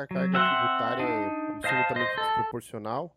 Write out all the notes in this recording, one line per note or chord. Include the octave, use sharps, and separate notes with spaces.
F#3
C4 E5 F#5 C6
D4 D#4
C5 D#5 F5 A5
C5 D#5
A4